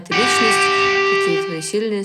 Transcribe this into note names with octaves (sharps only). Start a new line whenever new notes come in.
G4 F#5